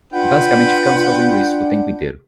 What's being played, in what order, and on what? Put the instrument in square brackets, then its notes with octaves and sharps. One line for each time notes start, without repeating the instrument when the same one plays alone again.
[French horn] D4 [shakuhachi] F4 [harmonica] B4 G5 [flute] F#5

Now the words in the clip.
basicamente ficamos fazendo isso o tempo inteiro.